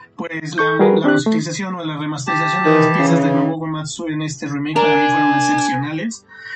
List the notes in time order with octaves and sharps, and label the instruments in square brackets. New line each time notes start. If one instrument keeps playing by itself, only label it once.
[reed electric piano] A4 C#6 G6
G3 F#4 G#4 A#4 B4
C4 D4 G4 F#6
A3
[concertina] G4 A5
[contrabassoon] D#3 [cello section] E3
[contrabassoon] C#3
[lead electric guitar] D4 [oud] A#4 [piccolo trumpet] G#5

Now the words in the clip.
pues la, la musicalización o la remasterización de las piezas de Nobuo Uematsu en este remake para mí fueron excepcionales.